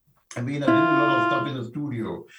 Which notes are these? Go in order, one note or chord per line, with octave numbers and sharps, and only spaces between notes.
E4 F4